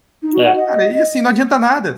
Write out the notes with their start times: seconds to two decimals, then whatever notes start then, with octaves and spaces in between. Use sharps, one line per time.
0.23 D#4
0.34 F#4
0.45 F#5
0.56 D#5